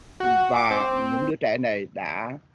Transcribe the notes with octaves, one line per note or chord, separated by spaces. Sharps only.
F#4
D6
C4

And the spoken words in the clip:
và những đứa trẻ này đã